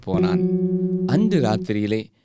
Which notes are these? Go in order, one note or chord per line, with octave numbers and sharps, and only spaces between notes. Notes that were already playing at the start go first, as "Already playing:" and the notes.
F3 F#3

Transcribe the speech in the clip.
போனான். அன்று ராத்திரியிலே